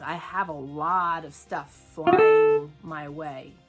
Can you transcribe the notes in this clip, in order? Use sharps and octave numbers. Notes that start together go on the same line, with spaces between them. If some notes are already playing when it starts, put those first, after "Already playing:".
F4
F#4
A4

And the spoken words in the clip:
I have a lot of stuff flying my way.